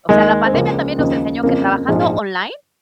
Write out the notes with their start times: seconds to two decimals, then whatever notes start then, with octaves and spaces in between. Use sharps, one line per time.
0.09 D#2 D#3 G#3
0.45 C4
0.54 C#2 C#3 F3 A#3
0.98 D#2 C#3 F3
1.43 F2 C#3 F3 A#3
1.88 A#1 G#2 F3